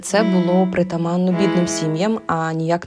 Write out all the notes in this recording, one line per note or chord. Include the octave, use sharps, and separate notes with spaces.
F#3 E4
E3 G#3 E4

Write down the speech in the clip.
це було притаманно бідним сім'ям, а ніяк